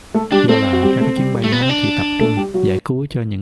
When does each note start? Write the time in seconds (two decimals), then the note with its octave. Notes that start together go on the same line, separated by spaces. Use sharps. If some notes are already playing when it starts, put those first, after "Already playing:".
0.14 A3 A4
0.31 G3 D4 G4
0.49 A3 C4 A4
0.73 F#4
0.83 G3 G4
1.00 A3 A4
1.17 G3 G4
1.44 A3
1.52 B3
1.61 C4
1.69 D4
2.19 A3 A4
2.37 G3 G4
2.54 F#3 F#4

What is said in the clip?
Do là các cái chuyến bay nó nó chỉ tập trung giải cứu cho những